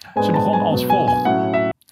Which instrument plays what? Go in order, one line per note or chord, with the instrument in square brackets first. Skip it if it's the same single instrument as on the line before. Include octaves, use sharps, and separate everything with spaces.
[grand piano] G#2 G#3 B3 D4 G#5
A5
G#5
B2 F#3 B3
G#5
G#5
A2 F#3 C#4 F#5
E5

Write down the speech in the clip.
Ze begon als volgt.